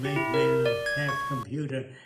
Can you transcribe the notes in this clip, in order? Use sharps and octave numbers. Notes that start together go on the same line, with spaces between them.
G4
E4
A#4
D5
G#6
C#6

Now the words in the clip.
make man a half computer